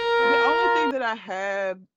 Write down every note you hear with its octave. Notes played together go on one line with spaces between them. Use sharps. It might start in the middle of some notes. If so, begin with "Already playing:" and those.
Already playing: A#4
C4 F4
F4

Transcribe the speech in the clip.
the only thing that I have